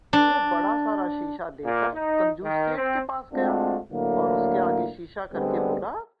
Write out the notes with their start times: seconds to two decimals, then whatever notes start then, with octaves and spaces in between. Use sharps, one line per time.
0.13 D4
1.65 A#2
1.94 D#4
2.43 D#3
2.77 C4
3.33 G#3 A3 C4 D4 F4 F#4
3.91 A2 D3 F#3 A#3
5.32 D2 D3 G3 G#3 B3 C4